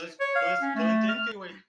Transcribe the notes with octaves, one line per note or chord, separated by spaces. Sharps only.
C#5
F5
C#4
A3
F6